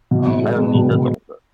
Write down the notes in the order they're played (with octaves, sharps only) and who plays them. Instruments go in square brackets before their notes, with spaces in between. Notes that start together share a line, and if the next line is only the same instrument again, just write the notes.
[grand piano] B2
B2
G#3
B3
B2
B2